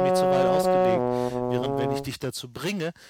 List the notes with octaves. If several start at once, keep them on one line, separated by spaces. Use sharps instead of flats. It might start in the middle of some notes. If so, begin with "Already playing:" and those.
Already playing: F#3
F#3
B2
B2
C#3